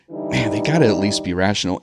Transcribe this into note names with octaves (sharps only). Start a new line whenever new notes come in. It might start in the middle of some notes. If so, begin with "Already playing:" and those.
D3 E3 G3 D#4 E4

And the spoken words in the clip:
man, they got to at least be rational.